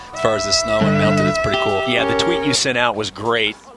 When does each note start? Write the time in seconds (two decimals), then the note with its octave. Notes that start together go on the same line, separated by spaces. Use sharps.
0.15 E5
0.81 G2 D3
1.54 G4
1.98 C#4 A#4